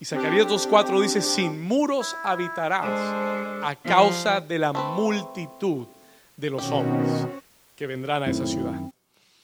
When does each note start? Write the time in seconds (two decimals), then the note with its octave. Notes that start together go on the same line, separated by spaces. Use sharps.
0.13 C4 D4 G4
2.00 E4
2.82 G#3 D4 A4 C5
3.85 F3
4.75 A3 C4 B4
6.58 B2 D#3 C4 C#4 F#4 G4
8.27 F#2 A2 D#3 C4 E4